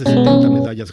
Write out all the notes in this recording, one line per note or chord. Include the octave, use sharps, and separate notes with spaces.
B2 G#3 C#4
B3
C#4